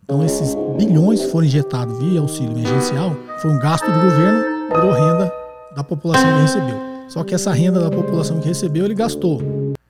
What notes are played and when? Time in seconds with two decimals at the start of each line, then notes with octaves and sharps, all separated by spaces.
0.09 C#3
0.26 C#2
0.42 C#2
0.56 G#2
0.74 A1
0.89 B1
1.06 G2
1.19 C3
1.54 G4
1.99 D#3
2.65 B2 B3 G4
3.29 D#5
3.81 D#4 A4 C5
4.71 B4 D#5 A5 D#6
6.14 C4
7.19 G3
7.91 C#3 G#3 C5
8.97 D2
9.40 C#3 G#3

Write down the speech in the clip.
Então, esses bilhões que foram injetados via auxílio emergencial, foi um gasto do governo, virou renda da população que recebeu. Só que essa renda da população que recebeu, ele gastou.